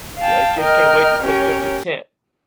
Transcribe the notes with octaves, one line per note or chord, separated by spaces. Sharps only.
F5 G5 A5
A#4 D#5 G5 F6
C#4 G4 A#4 C#5